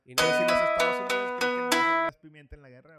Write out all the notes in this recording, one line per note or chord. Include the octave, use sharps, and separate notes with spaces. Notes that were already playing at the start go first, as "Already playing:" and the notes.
B3 D#5
E4
B3
B3
B3
E4